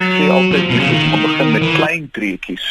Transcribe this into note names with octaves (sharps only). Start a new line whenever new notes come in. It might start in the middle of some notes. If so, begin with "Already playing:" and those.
Already playing: F#3
F3
B2
C#3
D#3
E3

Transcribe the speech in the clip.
sê altyd mens moet maar begin met klein treetjies.